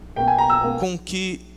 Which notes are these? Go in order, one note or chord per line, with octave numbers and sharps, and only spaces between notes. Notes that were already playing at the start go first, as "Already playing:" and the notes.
B2 A#3 G5
G#5
A#5
E6
B2 A#3